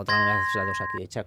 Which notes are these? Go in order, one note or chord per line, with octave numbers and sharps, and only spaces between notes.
C6 G#6 A#6